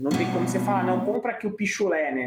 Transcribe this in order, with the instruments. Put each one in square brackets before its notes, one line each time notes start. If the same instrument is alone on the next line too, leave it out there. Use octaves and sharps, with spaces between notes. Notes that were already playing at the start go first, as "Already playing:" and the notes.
[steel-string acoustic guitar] B2 G3 [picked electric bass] F#3 A#3 C4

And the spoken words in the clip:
Não tem como você falar, não, compra aqui o pichulé, né?